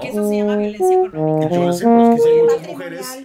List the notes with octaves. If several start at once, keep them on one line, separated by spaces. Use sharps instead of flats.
G#3
F#4
D#3
F3
A#3
A#4